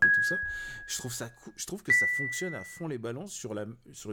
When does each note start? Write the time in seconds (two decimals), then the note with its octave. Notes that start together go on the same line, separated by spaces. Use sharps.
0.02 G#6
1.90 B6